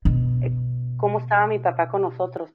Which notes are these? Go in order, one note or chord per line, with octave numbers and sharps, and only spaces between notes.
B2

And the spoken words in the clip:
eh, ¿cómo estaba mi papá con nosotros?